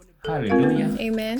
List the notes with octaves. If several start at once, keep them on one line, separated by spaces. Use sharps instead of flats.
A4
C4 F4 A#4 F5
A#3 B3 B4
G#3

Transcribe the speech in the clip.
Hallelujah. Amen.